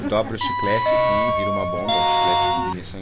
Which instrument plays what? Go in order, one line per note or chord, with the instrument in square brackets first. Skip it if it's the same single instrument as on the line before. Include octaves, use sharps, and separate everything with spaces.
[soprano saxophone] B5
[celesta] D#5 [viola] C#6
[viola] F#4 A#5 [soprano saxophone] F5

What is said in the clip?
dobra o chiclete assim, vira uma bomba, um chiclete de missão